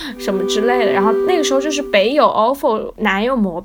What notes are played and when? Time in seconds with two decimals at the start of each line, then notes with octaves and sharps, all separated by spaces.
0.13 B3 G4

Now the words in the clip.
什么之类的。然后那个时候就是北有 ofo，南有摩。